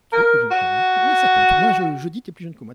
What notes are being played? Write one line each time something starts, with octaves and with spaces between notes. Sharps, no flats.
A#4
F#4